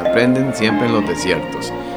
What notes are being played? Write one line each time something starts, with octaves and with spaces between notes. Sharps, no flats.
D#5
D4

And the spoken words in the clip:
aprenden siempre en los desiertos